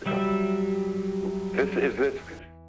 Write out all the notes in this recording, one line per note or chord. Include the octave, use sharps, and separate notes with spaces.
F#3 G3 E5